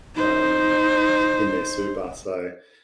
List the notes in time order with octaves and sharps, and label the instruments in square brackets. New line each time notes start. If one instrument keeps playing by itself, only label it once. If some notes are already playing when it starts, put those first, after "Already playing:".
[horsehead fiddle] D#4 C5